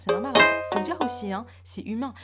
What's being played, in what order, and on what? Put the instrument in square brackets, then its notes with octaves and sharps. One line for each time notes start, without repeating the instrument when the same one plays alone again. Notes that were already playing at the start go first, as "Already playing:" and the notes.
[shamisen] G#4 C5 D5
[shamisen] E4 G#4 C#5 [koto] C5 D#5
[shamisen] F#3 D#4
B3